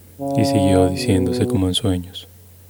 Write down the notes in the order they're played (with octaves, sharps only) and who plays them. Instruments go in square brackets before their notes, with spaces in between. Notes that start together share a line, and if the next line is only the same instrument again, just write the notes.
[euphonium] C#3
B2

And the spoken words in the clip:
y siguió diciéndose como en sueños.